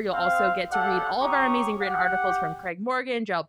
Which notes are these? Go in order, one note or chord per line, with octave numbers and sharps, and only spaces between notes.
C4 F5
G4 A4 D5 F5 F#5
C#4 G4 C#5 A#5 C#6 D#6
G4 F#5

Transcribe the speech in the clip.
You'll also get to read all of our amazing written articles from Craig Morgan, Gerald